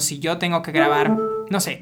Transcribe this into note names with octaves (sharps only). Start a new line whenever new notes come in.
E4
A4
G#4
A3
A4